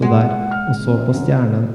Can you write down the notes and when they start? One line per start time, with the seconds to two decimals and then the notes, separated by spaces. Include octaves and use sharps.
0.02 G#3 F#5
0.51 F6
0.83 C4
0.98 C3
1.13 F#2 D3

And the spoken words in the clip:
hun der og så på stjernen